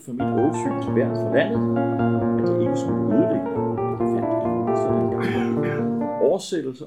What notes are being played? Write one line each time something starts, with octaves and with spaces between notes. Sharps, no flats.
A#2 F5
G5
A#2
A5
C#4
C#5
A#2
A3
C#4
A#2
C#4 F5
A#2 F5
A#2
F3
C#4
A#2
A3
C#4
A#4
A#2 A4
A#2 G4
A#2 F4
D4 E4
A#2 F4
A3 G4
A#2
A#2
A#2
D3
A#3
D4